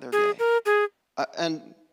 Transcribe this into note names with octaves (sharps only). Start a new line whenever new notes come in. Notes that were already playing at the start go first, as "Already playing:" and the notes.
G#4
A#4
G#4